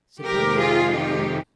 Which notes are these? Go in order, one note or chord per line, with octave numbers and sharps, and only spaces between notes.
F2 C3 D#3 G#3 G4 A#4
F4 G#4
D#4 G4